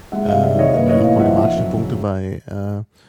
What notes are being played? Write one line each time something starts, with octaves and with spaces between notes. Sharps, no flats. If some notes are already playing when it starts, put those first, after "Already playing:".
G#3 E5 F#5
C3 D#5 F5
D5 E5
D#3
C#5 D#5
A#3 B4 C#5
C#5 D#5
A2
D#5 F5
F3 E5 F#5
F3
F#2
C#3